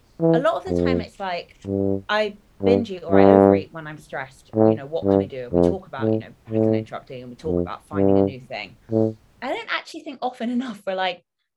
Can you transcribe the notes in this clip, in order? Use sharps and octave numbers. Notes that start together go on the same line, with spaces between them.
E3
F2
G2
G2
G2
A2
G2
F2
A2
A2
F2
G2
A2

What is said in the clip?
A lot of the time, it's like I binge eat or I overeat when I'm stressed, you know, what can I do? And we talk about, you know, pattern interrupting and we talk about finding a new thing. I don't actually think often enough for like